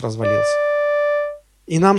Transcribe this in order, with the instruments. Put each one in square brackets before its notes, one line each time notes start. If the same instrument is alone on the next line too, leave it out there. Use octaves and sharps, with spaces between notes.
[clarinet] D5